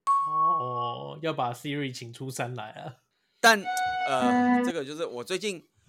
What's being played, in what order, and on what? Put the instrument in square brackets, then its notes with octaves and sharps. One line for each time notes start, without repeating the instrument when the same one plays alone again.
[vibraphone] C#6
[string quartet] F#5
B3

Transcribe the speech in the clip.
哦，要把 Siri 请出山来啊！但呃，这个就是我最近，